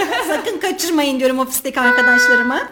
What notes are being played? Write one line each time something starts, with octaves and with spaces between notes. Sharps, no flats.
B4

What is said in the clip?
Sakın kaçırmayın diyorum ofisteki arkadaşlarıma.